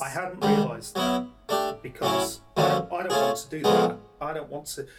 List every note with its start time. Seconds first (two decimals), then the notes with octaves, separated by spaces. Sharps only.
0.42 G#2 D#3 G3
0.95 F#3 B3 E4
1.49 A3 D4 G4
2.02 A2 F#3 A3 C#4 E4
2.57 F#2 D3 F3 A3 C#4
3.10 A3 C#4 F4 G#4
3.64 F2 C#3 F3 G#3 B3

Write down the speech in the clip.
I hadn't realised that because I don't I don't want to do that. I don't want to.